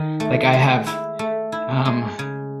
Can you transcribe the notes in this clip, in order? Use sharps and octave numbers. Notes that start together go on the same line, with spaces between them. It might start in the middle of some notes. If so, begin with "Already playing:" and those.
Already playing: D#3 D#4
A3
G#3
E4
A3
E4
G#3
C#3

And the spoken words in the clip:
like i have um